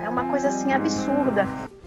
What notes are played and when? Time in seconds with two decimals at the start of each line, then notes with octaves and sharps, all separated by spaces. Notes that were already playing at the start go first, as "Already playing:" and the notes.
Already playing: F3 G#5
0.17 C4
0.44 G3
0.71 G#2
0.98 C4
1.25 C3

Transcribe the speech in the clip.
É uma coisa, assim, absurda.